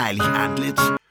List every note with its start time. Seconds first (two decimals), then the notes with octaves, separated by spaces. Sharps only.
0.20 C#3 G#3 D#6 F#6
0.77 C#3 G#3 C#6 F6